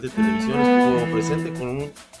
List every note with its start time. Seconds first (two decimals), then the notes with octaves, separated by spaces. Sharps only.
0.16 A3
0.55 B3
0.95 E3